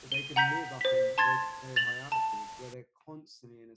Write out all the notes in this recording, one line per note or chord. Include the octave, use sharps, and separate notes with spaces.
D#7 G7
F#5 A#5 G6 B6
C5 B6
A5 C6 G#6 A6
A6 F7 F#7
A5